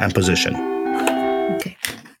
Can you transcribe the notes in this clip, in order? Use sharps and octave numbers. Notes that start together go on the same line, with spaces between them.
C4 F#5 A5
E4 G4 F#5 A5
C4 G5
F#5
E5 G5
E4 G4 E5 G5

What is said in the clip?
and position. Okay.